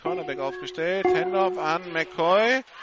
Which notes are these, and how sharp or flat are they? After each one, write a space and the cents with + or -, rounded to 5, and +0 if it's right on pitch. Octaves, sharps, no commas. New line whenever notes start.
F#4 -25
F#4 -25